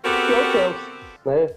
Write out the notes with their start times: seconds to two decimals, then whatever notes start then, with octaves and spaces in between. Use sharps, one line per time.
0.04 B3 C4 F#4 G4 A4 A#4